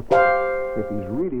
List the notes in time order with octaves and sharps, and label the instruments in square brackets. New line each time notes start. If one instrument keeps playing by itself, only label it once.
[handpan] G4 C5 F5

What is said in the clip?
go if he's really